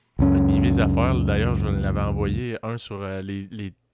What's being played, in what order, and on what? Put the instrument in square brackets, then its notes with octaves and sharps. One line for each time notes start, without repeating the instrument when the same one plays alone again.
[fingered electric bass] C#2 F#2 C#4